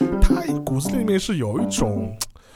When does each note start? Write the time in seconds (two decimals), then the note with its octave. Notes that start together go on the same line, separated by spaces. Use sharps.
0.01 F3
0.12 G3
0.30 F3
0.48 D3
0.67 C3
0.85 G2
1.59 G2
1.78 A2
1.96 A2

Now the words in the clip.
他骨子里面是有一种。